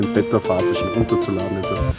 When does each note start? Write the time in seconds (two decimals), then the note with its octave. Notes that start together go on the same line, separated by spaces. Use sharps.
0.03 A#3
0.15 A#4
0.44 A4
0.59 F3
0.75 D5
0.94 A#3
1.09 F4
1.21 E4
1.39 A4
1.63 D5
1.76 C3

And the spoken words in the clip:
in Beta-Phase schon runterzuladen. Also